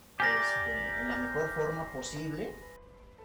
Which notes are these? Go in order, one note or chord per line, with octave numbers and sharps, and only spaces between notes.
G4 A#4 D5 G#5 A#6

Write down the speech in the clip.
este, en la mejor forma posible